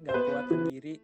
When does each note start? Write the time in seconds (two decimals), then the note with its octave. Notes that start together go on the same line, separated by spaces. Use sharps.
0.09 C5
0.14 B3 B4
0.51 E3